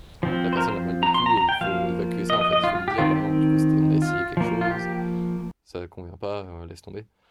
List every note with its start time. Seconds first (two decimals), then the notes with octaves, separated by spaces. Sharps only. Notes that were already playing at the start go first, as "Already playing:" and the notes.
0.23 F3 C4
0.53 C5
0.57 A#4
0.68 C5
1.03 A#5
1.14 C6
1.26 A#5
1.37 A#5
1.49 G5
1.61 F3 A#3 F5
2.30 D#5
2.41 D#5
2.52 D#5
2.64 F4
2.75 F4
2.88 G4
2.98 D#3 C4 F4
3.16 G4
4.02 F4
4.37 F3 A#3
4.61 F4
4.71 G4